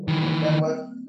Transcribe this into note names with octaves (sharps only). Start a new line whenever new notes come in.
D#3 E3